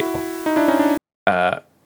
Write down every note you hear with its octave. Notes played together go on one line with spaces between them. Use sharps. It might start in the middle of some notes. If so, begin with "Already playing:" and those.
Already playing: E4 F#4
D#4
D4 E4
C#4 D#4
D4